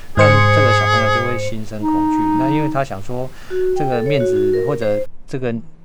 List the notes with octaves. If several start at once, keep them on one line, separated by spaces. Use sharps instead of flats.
G#2 G#4 C5 C#7
D#4
F#4
G5
A4
C#5
F#4
F#4
A#4
C5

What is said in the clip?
那这个小朋友就会心生恐惧。那因为他想说，这个面子或者这个